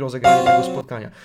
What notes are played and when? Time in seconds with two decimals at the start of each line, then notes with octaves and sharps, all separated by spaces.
0.24 C3 F#3 C4 F4 F5
0.46 F5